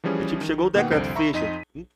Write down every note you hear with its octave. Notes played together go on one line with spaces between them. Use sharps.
E3 F3 G3 C#4 G#4
D#3
B2 D#3 A#3 B4 F#5 G5
C2 F2 D3 C5 D7
E5 A#5 B5 C#6
F2 D#4 D#5 C6 B6 D#7